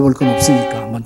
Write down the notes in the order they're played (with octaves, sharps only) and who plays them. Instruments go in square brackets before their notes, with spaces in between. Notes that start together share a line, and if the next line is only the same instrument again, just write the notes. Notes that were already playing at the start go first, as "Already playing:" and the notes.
[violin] C#4 G4